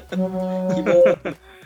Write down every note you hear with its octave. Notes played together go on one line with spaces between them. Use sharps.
F#3
F#3
C5